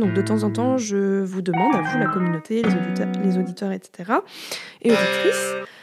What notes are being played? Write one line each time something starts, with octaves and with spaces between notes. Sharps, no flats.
A2
F#5 A#5
D#3 C#4 G5 G#5 D6
D#3 C5 G5
G#3 E6
D#4
F#3 B3 C#4
C3 G3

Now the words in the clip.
Donc de temps en temps, je vous demande, à vous, la communauté, les auditeurs etc., et auditrices,